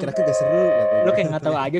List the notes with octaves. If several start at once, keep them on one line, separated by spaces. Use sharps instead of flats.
C5 C#5 D#5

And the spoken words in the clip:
kira-kira gak seru. kata lo gitu. kayak nggak tahu aja